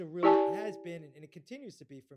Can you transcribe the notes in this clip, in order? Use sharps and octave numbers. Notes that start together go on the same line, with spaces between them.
E4 G4 D5 G#5 A5